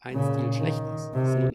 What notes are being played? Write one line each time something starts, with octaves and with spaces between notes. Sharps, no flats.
A#2 C#3
D#3
C3